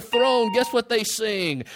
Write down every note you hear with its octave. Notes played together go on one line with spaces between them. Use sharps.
A#5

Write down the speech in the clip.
throne, guess what they sing?